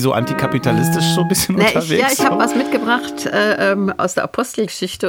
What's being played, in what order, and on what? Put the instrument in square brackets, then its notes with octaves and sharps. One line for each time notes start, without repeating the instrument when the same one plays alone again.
[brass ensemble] C2 F#2 D#4 D#5
E3 G#5
[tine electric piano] D4 F4 G#4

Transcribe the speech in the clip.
so antikapitalistisch so ein bisschen Na, unterwegs? Ich, ja, ich so? habe was mitgebracht äh, ähm, aus der Apostelgeschichte